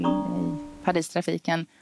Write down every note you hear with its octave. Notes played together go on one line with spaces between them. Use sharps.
D4 D5 A#5 C#6 D#6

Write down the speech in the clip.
i Paristrafiken.